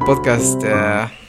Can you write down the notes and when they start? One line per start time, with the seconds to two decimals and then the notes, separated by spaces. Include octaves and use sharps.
0.01 D2 B5
0.37 C3 G3 C4
0.73 G2 D6